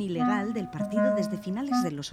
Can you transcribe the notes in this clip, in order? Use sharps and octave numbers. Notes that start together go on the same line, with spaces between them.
B3
G#3
G#3
B3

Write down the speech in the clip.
ilegal del partido desde finales de los